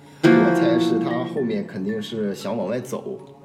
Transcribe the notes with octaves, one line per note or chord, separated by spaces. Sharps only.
E3 F3 A#3 F#4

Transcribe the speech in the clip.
我猜是他后面肯定是想往外走，